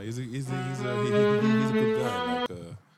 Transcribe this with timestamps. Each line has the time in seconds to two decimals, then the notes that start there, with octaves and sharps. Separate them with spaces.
0.47 F#3
0.78 G#3
1.09 G#3
1.41 A3
1.71 A3
2.03 B3